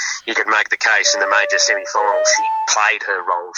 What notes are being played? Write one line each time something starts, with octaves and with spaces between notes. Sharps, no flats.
D5
B4
D#5
A5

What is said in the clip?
you could make the case in the major semi-final she played her role.